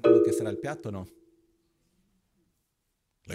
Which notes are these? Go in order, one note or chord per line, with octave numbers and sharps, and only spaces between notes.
E4 F4 G#4 A#4 D5